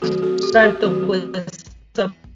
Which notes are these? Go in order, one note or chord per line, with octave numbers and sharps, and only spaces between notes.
D#3 F#3 A3 C4 F#4 A4
F#4 A4
G4
A4
G4
D#3 F#3 A3 C4 F#4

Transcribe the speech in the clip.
scelto questa